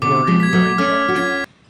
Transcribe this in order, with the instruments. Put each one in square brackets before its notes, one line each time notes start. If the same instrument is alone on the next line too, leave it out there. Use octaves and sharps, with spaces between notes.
[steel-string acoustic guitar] B2 D3 [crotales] D6
[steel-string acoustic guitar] F3 G#3
[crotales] G#6 B6
[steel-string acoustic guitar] F#3 A3
[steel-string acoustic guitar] A3 C#4 [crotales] F6
[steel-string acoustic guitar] F#4
[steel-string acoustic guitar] C#4 F4 [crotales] G#6 B6